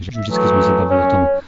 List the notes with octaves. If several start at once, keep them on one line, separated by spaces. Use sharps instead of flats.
E5
E3 F#3 A3
F#2 C#4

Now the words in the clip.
Vždycky jsme se bavili o tom,